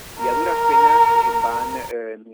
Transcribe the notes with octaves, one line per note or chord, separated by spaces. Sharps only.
A#4